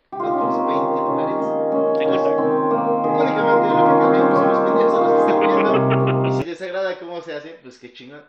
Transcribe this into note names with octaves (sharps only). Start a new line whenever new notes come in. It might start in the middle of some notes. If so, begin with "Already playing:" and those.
G4
F4
D#4
C#4
A#3 C4
D#3 C#4
D#3 C#4
A#3 D#4
A#3 C#4
D#3 C#4
D#3 C4
A#3
D#3 G#4
A#4
A#3 A#4
F4
D#3 F4
C#4
G3 C4
C#4
D#3 C4 C#4
A#3 C#4
F4
D#3 D#4
G#4
G3 F4
C#4
C3
A#3